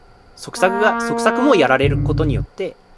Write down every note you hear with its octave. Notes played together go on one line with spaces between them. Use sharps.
A#3
G#1 C#3 D4